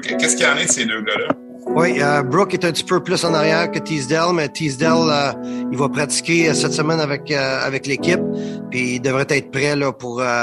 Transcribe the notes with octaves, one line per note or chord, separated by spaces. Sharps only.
B3 F#4 C#5 E5
F#3 B3 F#4
G#3 D4 A4 D5
B2 A3 E4 B4
C#3 E3 B3 F#4
A2 E3 G#3 B3 D4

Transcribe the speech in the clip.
Qu'est-ce qu'il y en a de ces deux gars-là? Oui, euh, Brooke est un petit peu plus en arrière que Teasdale, mais Teasdale, euh, il va pratiquer euh, cette semaine avec, avec l'équipe, puis il devrait être prêt là, pour